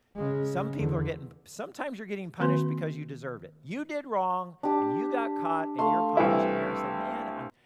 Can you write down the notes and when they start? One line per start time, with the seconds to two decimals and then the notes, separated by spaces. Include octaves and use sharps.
0.16 C#3 G#3
0.77 E2 D3
2.40 D#3 A#3 C4 F#4 B4 C6
4.63 D4 G4 A5
5.79 A3 A4 F5 C6
6.17 C2 E3 E4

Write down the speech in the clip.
some people are getting, sometimes you're getting punished because you deserved it. You did wrong and you got caught and you're punished, and you're going to say, man, I'm,